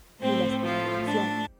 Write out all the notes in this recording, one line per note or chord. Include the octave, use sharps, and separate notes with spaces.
A2 A3 C4 C5
F3 F4
D4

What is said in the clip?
y el aspecto social.